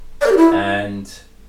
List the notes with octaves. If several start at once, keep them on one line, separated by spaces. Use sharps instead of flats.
D5
A#4
G4
E4